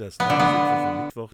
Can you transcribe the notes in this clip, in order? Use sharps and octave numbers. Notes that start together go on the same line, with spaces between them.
B3
D3
B3